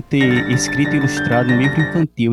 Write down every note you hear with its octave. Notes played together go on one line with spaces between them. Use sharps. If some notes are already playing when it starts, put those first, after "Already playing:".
D3 G3 D4 A#6
A6
A#6
A6
A6
D3 G3 D4 A#6
A6
G6
A6
D3 G3 D4 A#6
A#6
A#6